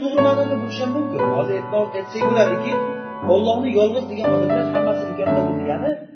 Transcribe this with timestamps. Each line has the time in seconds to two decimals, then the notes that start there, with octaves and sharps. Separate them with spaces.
0.17 A2 F#3 A3 C#5
1.19 B2 G3 B4
2.21 B2 A3 B4
2.46 C#5
2.71 B4
3.22 G2 F#3 A3
4.24 G2 D3 G3 D5
4.49 E5
4.75 D5
5.26 F#2 D3 F#3 A3 E5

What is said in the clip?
to'g'ri ma'noda burish ham mumkin. Hozir e'tibor etsak bo'ladiki ollohni yolg'iz degan odamlar hammasi inkor qildi degani